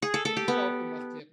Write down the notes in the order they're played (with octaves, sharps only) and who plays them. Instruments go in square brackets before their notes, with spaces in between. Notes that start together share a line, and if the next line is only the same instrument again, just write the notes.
[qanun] G#4
A4
A4
G4
B3